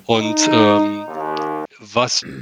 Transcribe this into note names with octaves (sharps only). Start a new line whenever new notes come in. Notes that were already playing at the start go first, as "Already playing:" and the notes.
D#4
D#2